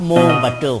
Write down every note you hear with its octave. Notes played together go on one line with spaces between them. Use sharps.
B2 D#5
D#5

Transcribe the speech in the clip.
môn và trường